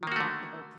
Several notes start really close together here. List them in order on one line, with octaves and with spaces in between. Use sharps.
D#3 A#3 F#4 A3 D3